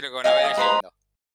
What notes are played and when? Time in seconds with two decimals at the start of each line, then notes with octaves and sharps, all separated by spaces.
0.24 D#5 F5 G5 G#5
0.44 D#6
0.57 B4 C5 A#5 B5